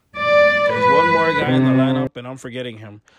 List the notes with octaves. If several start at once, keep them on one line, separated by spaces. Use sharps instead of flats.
D5
B4
C3